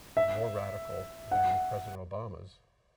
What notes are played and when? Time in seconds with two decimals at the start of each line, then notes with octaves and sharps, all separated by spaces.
0.17 E5
1.31 F#5